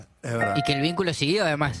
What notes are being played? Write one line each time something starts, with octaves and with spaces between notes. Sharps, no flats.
F5 A#6 C7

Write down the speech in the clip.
es verdad. Y que el vínculo siguió además.